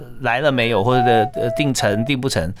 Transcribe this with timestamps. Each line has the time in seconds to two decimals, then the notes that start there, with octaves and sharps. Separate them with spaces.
0.49 C#5
0.91 F#5
1.34 E5
1.78 F#5
1.83 E5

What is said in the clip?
来了没有，或者的订成订不成，